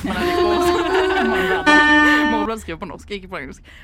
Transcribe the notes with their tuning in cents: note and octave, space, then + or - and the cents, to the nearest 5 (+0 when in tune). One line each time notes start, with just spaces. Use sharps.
F4 +10
F#4 +25
D4 +35